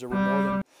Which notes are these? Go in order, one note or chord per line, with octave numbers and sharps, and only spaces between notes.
G3